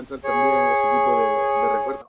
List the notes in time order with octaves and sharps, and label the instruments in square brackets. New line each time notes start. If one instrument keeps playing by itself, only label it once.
[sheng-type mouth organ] G#4 C#5